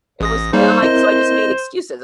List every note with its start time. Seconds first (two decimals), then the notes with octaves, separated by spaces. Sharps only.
0.21 A1 D#6 A#6
0.53 G3 A#3 D#4 G#4 C5 C#5 F5
0.83 C4 E4 A#4 D#5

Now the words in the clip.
it was and like so I just made excuses.